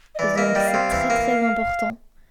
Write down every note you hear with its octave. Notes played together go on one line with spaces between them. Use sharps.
D#5
E3 D5
A#3 E5
D#5
G3
F5
C3
E3
A#3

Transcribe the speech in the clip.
Donc, c'est très très important